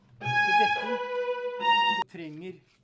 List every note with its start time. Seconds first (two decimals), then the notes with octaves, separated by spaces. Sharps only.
0.25 G#5
0.81 B4
1.62 A#5